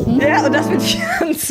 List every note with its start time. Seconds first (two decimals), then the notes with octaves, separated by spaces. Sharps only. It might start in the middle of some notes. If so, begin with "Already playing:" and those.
Already playing: B2
0.15 A2 A3 D#4
0.39 B2
0.63 G3